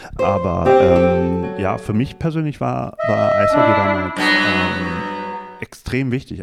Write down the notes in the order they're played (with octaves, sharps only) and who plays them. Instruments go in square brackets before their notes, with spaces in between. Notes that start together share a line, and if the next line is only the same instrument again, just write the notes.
[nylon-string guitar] C5
[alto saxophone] C4 [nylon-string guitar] G4
[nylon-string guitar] A4
[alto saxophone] F#3
[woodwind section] D#5 E5
[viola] D4 E4
[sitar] G2 F#3 B3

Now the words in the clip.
Aber ähm, ja, für mich persönlich war, war Eishockey damals ähm, extrem wichtig.